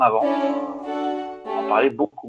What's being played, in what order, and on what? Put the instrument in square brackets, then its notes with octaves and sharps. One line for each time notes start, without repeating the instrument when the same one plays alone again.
[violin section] C#4 D4 E4 A4 D5
D4 F#4 A4 F#5
A3 C#4 G4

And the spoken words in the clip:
avance. on en parlait beaucoup